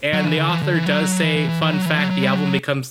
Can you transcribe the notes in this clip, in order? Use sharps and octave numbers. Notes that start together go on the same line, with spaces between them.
F#3
E3
D3
E3
D3
E3
F#3
E3
E3
E3
E3
F#3
E3
F#3
F#3
G3
F#3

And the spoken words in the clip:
And the author does say, fun fact, the album becomes